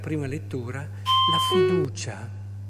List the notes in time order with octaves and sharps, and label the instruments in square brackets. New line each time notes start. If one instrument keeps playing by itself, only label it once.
[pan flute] C6
[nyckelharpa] F#4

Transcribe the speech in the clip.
prima lettura, la fiducia,